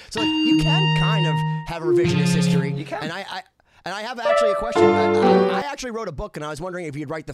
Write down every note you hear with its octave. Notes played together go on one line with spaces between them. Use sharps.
D#4 A#5
D#3
F4
C#3 F3
D5 E5
G2 F4 A4
F#3 B3 G4